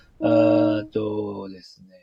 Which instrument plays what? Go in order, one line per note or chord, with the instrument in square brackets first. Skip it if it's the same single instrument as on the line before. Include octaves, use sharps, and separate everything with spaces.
[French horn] D#4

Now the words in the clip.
あとですね、